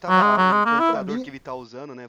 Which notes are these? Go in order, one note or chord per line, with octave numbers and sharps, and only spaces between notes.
F#3
G#3
F#3
G#3
A#3
E4